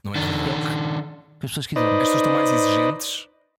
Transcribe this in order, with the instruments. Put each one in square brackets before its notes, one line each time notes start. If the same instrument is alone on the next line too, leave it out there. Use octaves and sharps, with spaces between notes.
[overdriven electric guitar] D#3 D4
[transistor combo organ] D#4 B4 C5 D5 D#5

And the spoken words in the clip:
Não é relevante. É o que, que as pessoas quiserem. As pessoas estão mais exigentes